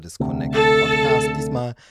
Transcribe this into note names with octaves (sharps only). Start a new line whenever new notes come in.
D2 C3
A4 A5